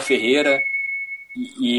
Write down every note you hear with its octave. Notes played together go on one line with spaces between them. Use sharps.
C#7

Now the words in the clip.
Ferreira. E,